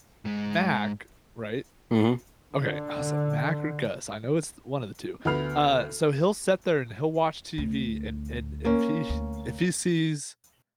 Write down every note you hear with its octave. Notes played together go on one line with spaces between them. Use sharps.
G#2 G#3
D3
D2 B3 B5 F6 C7 F7
D2
A#3 C#4
D2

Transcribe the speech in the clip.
Mac, right? Mhm. Okay, I was like Mac or Gus. I know it's one of the two. Uh, so he'll sit there and he'll watch TV, and and if he if he sees